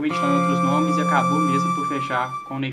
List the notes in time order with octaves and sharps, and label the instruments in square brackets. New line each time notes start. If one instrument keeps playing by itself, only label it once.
[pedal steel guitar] F3 [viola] D6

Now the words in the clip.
ventilando outros nomes e acabou mesmo por fechar com o Ney